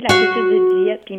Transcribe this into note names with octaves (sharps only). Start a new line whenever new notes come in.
F#4 F5